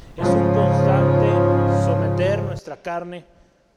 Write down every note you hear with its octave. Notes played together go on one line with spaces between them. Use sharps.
G#2 C#3 F3